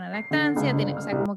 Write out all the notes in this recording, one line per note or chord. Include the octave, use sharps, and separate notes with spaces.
C7
D3
C#2
G1
F6
C2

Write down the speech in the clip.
la lactancia, tiene, o sea, como